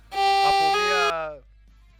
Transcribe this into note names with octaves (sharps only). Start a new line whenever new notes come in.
G4
G#4